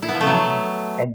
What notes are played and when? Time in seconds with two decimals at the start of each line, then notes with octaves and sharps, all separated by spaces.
0.02 E4
0.08 B3
0.15 F3
0.21 A3
0.27 F#3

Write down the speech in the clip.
redeemed and